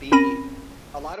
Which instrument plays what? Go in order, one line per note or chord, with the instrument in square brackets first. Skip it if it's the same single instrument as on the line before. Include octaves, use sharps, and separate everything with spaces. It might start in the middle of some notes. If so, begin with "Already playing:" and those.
[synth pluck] C4 C#4 A#4 B5 A#6 D#7